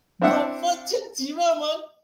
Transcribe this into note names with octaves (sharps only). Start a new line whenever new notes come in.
C4 D4 E4 E5 F#5 G5